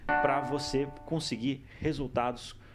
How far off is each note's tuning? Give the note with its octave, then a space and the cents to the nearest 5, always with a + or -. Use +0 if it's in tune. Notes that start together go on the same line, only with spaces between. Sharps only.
D4 +5 F#4 -5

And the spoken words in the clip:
para você conseguir resultados